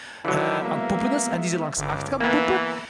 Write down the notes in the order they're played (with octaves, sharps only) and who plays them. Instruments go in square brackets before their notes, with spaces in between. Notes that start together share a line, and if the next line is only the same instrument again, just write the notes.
[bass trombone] D3 [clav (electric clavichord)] E3 F#3 [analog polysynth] B5
[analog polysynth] G#3 B3 E5 [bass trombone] A#3
[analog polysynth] G1 D3 D6 [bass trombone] C#2
[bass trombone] E3 [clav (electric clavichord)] A#3 B3 [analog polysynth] A#5 E6